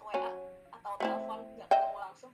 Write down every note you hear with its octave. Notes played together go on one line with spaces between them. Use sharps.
F#3 C#4
A3 C4 E4
D#5 E5 G5